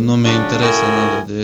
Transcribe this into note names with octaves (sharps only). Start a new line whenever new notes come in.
C#3 F#3 C#4 D4
A2 C#3 F#4 A#4 G#5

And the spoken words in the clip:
no me interesa nada de